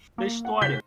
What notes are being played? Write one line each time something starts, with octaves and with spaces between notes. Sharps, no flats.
A#3
F#5
C#3 G6 B6 G7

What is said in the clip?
da história.